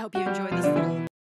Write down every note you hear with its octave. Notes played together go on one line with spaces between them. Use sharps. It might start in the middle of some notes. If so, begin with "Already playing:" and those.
F#4
G3 G4
B2 F3 F4
D3 D4
B2 E3 E4